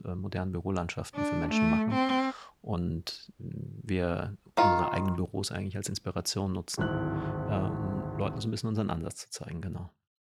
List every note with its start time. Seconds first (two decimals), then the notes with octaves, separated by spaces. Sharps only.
1.15 D4
1.50 A3
1.92 C4
4.57 D#3 F4
6.78 D1 G#1 E4 F#6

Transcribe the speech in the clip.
äh, moderne Bürolandschaften für Menschen machen. Und wir unsere eigenen Büros eigentlich als Inspiration nutzen, äh, um Leuten so ein bisschen unseren Ansatz zu zeigen, genau.